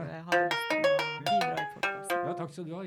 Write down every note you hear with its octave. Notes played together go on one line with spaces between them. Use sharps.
F3
A#4
D#4
C#5
A#4
F5
B3
G#4
G3
F3